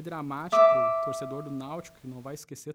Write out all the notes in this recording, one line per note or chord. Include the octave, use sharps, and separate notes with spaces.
E5 D6